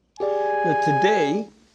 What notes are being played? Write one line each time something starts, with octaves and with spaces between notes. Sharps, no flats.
G4 G#4 D5 G#5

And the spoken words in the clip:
Now, today,